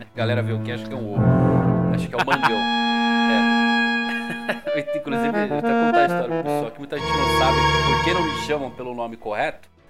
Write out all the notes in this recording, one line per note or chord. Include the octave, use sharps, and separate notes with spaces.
A2
F1 B1 C3 A3
A#3 G#5
D5
D5
A#3
G#3
D3
A#3
F4
F3
E3
D3
D2 A2 E3 A#4 C#6 G#6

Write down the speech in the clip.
A galera vê o que acha que é um O. Acho que é o Mangão. é. Inclusive, até contar a história pro pessoal que muita gente não sabe por que não me chamam pelo nome correto.